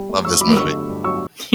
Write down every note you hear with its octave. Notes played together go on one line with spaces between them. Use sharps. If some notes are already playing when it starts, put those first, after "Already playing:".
Already playing: G3
A3
G2 C#6 E6
F#3 B5 D6
D3 C#6 E6
A3
G2
F#3 C#6 E6